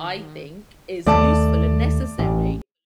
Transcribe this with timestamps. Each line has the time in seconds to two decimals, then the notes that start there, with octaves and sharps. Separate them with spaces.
1.07 D#2 A3 D5 A5
2.19 A1